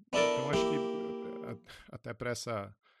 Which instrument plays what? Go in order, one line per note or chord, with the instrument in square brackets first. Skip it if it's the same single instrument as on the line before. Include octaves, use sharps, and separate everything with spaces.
[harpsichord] B3 D4 E4 A4 A#4 D5
A#3 E4 G4